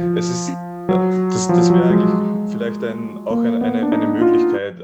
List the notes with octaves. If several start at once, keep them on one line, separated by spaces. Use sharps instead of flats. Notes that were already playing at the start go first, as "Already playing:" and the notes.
Already playing: F3
F#3
F3
F#3
G#3
A#3
B3
D4
D#4
F4